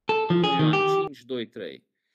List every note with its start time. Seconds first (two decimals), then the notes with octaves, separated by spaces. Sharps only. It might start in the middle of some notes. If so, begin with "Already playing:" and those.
0.09 A4
0.30 F3
0.44 G#4
0.59 D#3
0.73 G4